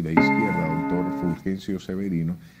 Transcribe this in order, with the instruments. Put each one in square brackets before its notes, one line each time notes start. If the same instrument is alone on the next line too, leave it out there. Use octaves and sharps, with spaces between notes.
[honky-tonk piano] C#3 G#3 A5 C7